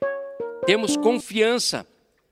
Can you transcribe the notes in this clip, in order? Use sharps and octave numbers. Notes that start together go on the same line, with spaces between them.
C#5
A#4
C5
D4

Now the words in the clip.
Temos confiança